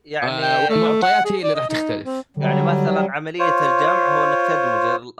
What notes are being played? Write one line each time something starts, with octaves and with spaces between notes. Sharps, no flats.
G5
A3
F#5
G#4
D5
D#5
D#4
C4
D3 F#3 G3
F4 C5 C#5